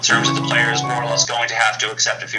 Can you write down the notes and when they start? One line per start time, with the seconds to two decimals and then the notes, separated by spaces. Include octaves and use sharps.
0.09 C#3 E3 G#3 G#5
0.25 C#6
0.42 B5
0.59 G#5
0.72 F#5
0.84 C#6
0.97 B5
1.09 E5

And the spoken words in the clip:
terms that the player is more or less going to have to accept if he